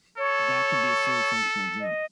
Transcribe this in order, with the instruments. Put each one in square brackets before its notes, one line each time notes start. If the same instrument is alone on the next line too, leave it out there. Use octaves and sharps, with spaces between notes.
[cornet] A4 [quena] C#5
[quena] D#5